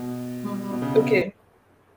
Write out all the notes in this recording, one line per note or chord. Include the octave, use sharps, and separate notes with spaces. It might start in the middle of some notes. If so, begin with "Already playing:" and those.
Already playing: B2
B2
C#3
B2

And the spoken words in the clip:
Uhum. O quê?